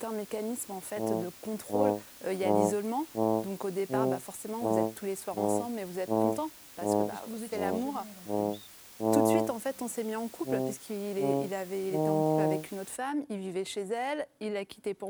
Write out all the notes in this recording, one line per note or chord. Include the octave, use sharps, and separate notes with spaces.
A2
G#2
G#2
A2
C3
A2
G#2
A2
G#2
F#2
G#2
A2
C3
C#3
D#3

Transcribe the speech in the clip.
un mécanisme en fait de contrôle. Euh, il y a l'isolement. Donc, au départ, bah, forcément, vous êtes tous les soirs ensemble, mais vous êtes content parce que, bah, c'est l'amour. Tout de suite, en fait, on s'est mis en couple puisqu'il est- il avait, il était en couple avec une autre femme, il vivait chez elle, il l'a quitté pour